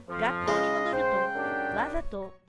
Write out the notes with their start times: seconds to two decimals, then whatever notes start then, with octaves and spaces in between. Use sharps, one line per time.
0.08 F2 F3
0.48 C#3 G#3 D#5
0.93 C5 G5
1.35 F#2 D4 G4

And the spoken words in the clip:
学校に戻るとわざと